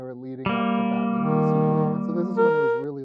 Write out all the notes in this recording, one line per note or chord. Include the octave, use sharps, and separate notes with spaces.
G3 A#3
D#3
A#4